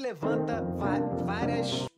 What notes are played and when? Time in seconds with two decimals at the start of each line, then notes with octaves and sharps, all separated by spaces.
0.23 D#3 A3 C4
0.52 F2
0.83 C3 G3 A#3 D4
1.12 F2
1.41 C3 G3 A#3 D4
1.72 C3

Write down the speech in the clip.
levanta várias